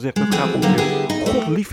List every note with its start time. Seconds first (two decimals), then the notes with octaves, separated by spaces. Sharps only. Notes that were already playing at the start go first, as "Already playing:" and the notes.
0.16 G#3
0.31 E3 F3 C4 F#4 G#4 A4
0.62 D3 F#3 G3 A#3 C4 D#4
0.78 D3 B3 E4 G4 G#4
1.10 D#4
1.26 A3 G4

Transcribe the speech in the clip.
zegt, dat gaat om dat je God lief